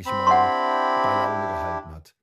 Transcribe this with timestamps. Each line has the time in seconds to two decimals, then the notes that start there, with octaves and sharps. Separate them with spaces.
0.06 C4 B5
0.27 D4 E4 G4 F#5 C6